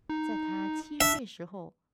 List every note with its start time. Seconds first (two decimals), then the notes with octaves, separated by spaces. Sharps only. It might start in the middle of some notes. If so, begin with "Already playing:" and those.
0.09 D#4
1.01 D4 E5